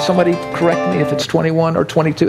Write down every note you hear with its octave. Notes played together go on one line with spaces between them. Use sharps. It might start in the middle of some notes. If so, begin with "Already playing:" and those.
Already playing: D3 D4 F4 G4 A4
C4
C4 C5
D3
F5
C4 D5
D3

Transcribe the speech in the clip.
Somebody correct me if it's 21 or 22.